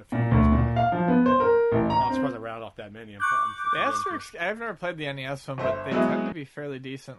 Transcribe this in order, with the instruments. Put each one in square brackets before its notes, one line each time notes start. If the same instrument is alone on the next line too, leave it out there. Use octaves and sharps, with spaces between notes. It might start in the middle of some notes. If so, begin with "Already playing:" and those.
[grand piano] A#2
D2
A#2
F5
F3
B3
C5
A#4
A1
A#5
C4
[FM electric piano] C#6 F#6 G6 [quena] D6
[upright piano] G1 C5 E5
F#3 G#3 B3 E4